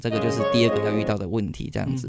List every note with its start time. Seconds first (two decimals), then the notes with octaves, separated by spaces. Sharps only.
0.11 F#2 C#3 G#3 D#5
0.40 C#5
0.67 G#2 F3 G#3 C4 D#5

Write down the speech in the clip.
这个就是第二个要遇到的问题，这样子。